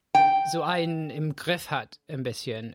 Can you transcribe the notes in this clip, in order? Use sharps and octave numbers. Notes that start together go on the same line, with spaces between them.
G5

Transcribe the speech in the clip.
so einen im Griff hat, ein bisschen.